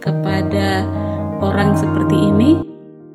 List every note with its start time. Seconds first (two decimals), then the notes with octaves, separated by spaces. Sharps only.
0.05 D#3
0.28 F#2
0.50 F#2
0.73 F#2
0.95 G#3
1.18 G#3
1.40 F#2
1.50 C4
1.62 D#3 C#4
1.73 D#4
1.84 F#2 F4
2.07 D#3
2.29 F#2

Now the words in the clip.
kepada orang seperti ini?